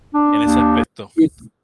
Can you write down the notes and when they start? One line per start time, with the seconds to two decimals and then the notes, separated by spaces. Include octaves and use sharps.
0.14 D4
0.42 D#2